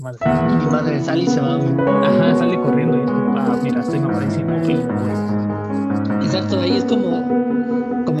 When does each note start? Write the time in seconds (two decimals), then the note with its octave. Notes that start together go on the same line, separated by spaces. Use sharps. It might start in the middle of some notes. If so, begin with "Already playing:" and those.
0.21 E5
0.25 E2 F#5
0.46 E2
0.66 B3
0.86 E3
1.06 C#3
1.27 B3
1.47 E3
1.67 C#3
1.79 B4
1.87 G#3 C#5
2.08 B2
2.27 B3
2.48 B2
2.67 B3
2.88 B3
3.07 G#3
3.27 B3
3.47 B3
3.69 B3
3.88 E3
4.09 G#2
4.28 E3
4.48 E3
4.68 B3
4.89 G#2
5.09 G#3
5.29 G#2
5.49 G#3
5.70 C#4
5.90 G#2
6.10 G#2
6.29 G#2
6.50 C#4
6.70 B3
6.90 B3
7.11 B3
7.30 B3
7.50 B3
7.71 B3
7.91 B3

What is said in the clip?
madre. Y mi madre sale y se va, güey. Ajá, sale corriendo y es como, ah, mira, estoy mamadísimo y me voy. Exacto, ahí es como, como